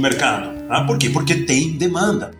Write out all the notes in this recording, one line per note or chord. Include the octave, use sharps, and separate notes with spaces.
D4
C#3